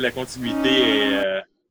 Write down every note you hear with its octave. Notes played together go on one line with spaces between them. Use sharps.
C#4 D#4